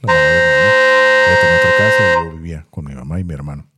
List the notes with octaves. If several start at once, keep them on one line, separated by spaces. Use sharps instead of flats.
C5 A#5